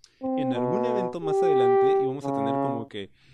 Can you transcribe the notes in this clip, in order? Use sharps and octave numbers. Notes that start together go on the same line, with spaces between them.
C4
B2
G4
C#3